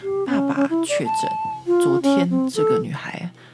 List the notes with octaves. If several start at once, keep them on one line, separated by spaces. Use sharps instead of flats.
G4
C#4
C#4
E4
D5
A5
F4
C#4
C4
A4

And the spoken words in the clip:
爸爸确诊。昨天这个女孩